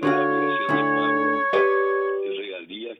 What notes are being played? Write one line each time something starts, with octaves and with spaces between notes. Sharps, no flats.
D3 F#4 C#5 F5
D2 D3 E4
G4 B4 D5